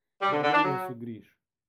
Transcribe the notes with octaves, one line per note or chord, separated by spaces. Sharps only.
G3
D3
D3
D4
F#3